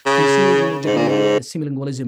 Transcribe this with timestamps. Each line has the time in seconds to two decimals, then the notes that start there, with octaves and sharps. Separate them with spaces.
0.07 C#3
0.85 G#2
0.97 A#2
1.08 G#2